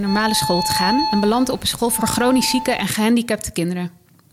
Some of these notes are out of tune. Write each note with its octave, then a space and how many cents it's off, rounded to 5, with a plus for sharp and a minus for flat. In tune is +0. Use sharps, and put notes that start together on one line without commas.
A5 -25
A5 +10